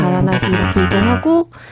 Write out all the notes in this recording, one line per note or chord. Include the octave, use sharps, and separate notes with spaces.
C#3
B2
A2
G#2
F#2
F2
G#2
F#2